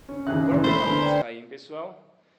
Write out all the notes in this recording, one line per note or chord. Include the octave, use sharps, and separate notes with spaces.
C#4
D#2 C#3 G#4 E5 F#6
A#2 E3
E2 A3 C5 B5 G6 B6
D3 B4 G#5 A#5
D5 G5